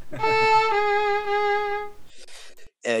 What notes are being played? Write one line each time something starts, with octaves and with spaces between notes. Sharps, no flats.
A4
G#4
G#4